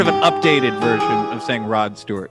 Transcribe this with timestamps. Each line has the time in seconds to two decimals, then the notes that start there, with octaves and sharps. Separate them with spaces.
0.05 G#2 G4
0.43 G3 G4
0.81 E3 G#4
1.00 G#4